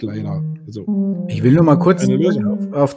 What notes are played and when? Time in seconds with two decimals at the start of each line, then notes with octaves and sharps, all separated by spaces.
0.06 C#3
0.11 D#3
0.87 G#3
0.93 G3
1.13 F3
1.33 D#3
1.53 D#3
1.75 F3
2.02 G3
2.29 G#3
2.56 G3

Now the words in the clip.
leider. Also ich will nur mal kurz auf, auf